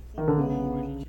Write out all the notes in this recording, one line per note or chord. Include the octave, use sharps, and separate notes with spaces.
D#3
D3
C#3 B3